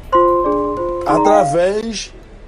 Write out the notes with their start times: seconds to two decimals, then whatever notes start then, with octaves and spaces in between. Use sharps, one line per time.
0.12 F4 C5 C6
0.44 D4 G#4 D5
0.77 F4 C5
1.09 D#4 G#4 D5 C6
1.17 A#5
1.25 G5
1.34 F5